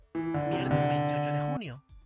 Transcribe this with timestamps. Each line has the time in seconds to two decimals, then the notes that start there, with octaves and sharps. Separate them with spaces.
0.15 E3
0.34 D3
0.52 C3
0.71 D3